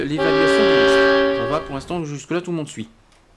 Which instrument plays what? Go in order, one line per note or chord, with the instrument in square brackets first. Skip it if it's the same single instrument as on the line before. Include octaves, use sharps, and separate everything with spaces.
[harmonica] C#4 G4